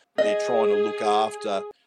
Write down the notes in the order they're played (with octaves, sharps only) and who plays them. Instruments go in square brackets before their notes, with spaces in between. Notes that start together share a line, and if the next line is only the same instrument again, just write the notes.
[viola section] G#4 [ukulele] D#5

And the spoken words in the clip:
they're trying to look after